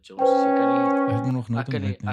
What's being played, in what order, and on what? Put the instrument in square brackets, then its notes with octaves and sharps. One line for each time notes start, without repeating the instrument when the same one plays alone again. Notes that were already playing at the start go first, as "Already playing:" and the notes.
[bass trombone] C#4 [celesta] B4 C5 G5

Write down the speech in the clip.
Jones, so jy kan nie Ek het hom nog ek nooit kan nie ontmoet nie.